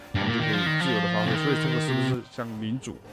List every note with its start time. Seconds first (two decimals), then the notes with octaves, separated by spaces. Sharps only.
0.15 G2
0.26 A#2
0.40 D#3
0.53 F3
0.66 D#3
0.80 F3
1.26 C3
1.34 D#3
1.88 C3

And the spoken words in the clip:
他们就可以自由的发挥。所以这个是不是像民主，